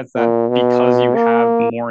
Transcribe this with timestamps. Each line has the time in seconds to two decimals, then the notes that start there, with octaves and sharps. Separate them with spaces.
0.16 A#2
0.50 B2
1.15 A#3